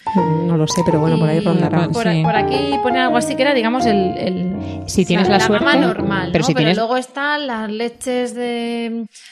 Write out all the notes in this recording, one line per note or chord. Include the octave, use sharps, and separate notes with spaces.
A5
G2 D3 A#4 A#5
B5
A#5
F2 C3 D#3 A4 A5
G#2 E3
G#5
F2 D3 G4 G5
G#4 G#5
G#4 G#5
F4 F5
G2 D#3 D#4 D#5
F2 D3 F4 F5
F#2 D#3
F2 C3 E3 F#4 F#5
E4 E5
F2 C#3 E3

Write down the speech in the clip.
No lo sé, pero bueno, por ahí rondará. Por, Sí. por aquí pone algo así que era, digamos, el... el- Si tienes la gama suerte, normal, pero ¿no? si pero tienes- luego están las leches de...